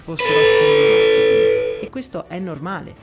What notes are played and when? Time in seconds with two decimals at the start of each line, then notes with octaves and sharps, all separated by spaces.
0.20 A4 B4